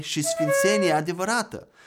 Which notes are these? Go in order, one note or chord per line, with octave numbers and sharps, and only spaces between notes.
E5
E5
C#5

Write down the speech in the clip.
și sfințenie adevărată.